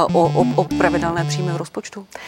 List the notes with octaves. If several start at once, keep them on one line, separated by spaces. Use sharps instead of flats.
F3
D3
B3
D2 D4
D3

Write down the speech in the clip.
o, o, o pravidelné příjmy v rozpočtu?